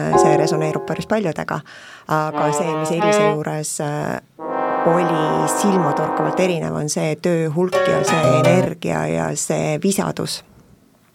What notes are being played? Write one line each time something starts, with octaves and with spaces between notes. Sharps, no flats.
F4 G4 C#5 F#5 G#5 C6
D3
D#3
G#3
G#2 D#3 E3 F#3 C4 D#4
G3 F#4 C#5
E3 B3 A#4 D#6
C3 D#5
F#3 D5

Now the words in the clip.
see resoneerub päris paljudega, aga see, mis Elise juures oli silmatorkavalt erinev, on see töö hulk ja see energia ja see visadus,